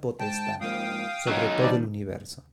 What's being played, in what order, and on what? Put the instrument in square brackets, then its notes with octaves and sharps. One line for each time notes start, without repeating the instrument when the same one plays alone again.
[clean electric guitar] G#2 [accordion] G5 A5
[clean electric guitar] G#2 F3 A#3 [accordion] F5 G5 D#6
[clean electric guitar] E2 C#4 [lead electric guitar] F#3 D#4
[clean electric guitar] A#2 D#3 [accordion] F3 G3 D5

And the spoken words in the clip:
potestad sobre todo el universo,